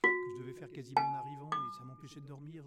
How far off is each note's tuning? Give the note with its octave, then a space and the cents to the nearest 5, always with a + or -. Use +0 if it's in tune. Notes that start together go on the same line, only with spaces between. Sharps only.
F#4 -35
G#5 +40
D6 +40